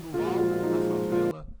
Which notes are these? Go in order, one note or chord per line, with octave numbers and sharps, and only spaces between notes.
A#2 F3 G#3 F4
F#4
F4
F4
D#4
F4